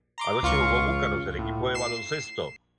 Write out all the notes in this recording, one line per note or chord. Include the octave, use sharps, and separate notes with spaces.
A#5 C6 D6
C#2 F4 F5 C#6
A2
C7 E7